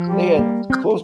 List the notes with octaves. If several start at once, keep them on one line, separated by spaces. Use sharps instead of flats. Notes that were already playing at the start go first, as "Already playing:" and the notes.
Already playing: F3
G3
A#3
C4